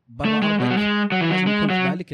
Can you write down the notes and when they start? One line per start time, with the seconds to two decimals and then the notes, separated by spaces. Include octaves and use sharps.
0.25 A3
0.42 G#3
0.60 B2
0.70 F#3
0.77 G#3
1.12 F#3
1.21 E3
1.30 F#3
1.47 G#3
1.70 F#3